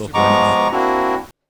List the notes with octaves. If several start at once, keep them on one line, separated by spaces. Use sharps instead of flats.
F3 G#3 B3 A#5 C#6 D6
A#3 C4 D4 E4 F#4